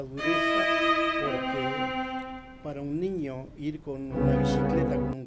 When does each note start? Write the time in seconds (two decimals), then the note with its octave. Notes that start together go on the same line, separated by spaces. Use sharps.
0.18 E4 D#5
1.23 C4
4.12 C2 C#3 B3